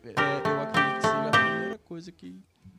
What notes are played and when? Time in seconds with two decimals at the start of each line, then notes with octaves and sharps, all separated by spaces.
0.17 C4 G4 A#4
0.45 A3
0.74 C4 G4
1.04 A3
1.33 C4 G4